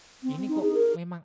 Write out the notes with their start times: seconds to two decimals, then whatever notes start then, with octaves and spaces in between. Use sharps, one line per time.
0.23 C4
0.49 D#4
0.62 G#4
0.74 A#4